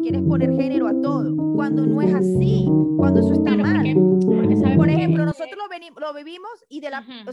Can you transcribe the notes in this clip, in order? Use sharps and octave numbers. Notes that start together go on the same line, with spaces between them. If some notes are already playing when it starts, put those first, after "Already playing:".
Already playing: E4
F#2
E3
C4
C4
E4
C4
D#3
D#3
D#4
A3
D#3
A3
F#3
F#3
C#2
F#3
D#3
D#3
F#2
A3
D#4
G#3
G#2
D#3
F#3
F#3
A3
G#2
F#2
E3
E3
E3